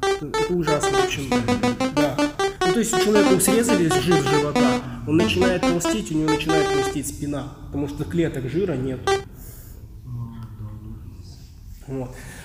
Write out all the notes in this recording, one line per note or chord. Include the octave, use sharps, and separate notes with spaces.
G4
A4
A4
G4
G4
F#4
B3
B3
B3
C4
D4
D4
G4
F#4
F#4
D4
C4
C4
D4
F#4
G4
G4
A4
B3
A3
B3
C4
E4
A4
G4
G4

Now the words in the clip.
Это, ужасно, в общем. Да. Ну, то есть у человека срезали жир с живота, он начинает толстеть, у него начинает толстеть спина, потому что клеток жира нет. Вот.